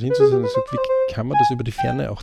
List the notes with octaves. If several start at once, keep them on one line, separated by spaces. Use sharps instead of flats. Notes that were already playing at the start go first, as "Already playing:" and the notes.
B4
G#4
G4
B4
C5
D5
C5
C5
G#5
G5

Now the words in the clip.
hinzusetzen und gesagt, wie kann man das über die Ferne auch